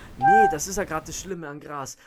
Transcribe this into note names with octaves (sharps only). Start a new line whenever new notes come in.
G5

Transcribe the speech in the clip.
Nee, das ist ja gerade das Schlimme an Gras.